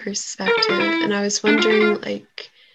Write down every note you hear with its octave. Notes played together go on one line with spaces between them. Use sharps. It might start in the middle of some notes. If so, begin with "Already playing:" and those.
A#4
A4
F4
E4
D4
F4
G4
F4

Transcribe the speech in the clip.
perspective, and I was wondering, like,